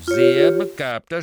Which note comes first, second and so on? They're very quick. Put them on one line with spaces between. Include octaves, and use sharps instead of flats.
F4 C#5 G4